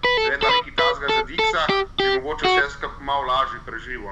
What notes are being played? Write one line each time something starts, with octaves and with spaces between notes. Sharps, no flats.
B4
A4
A4
B4
B4
A4
A4
G4
G4
F#4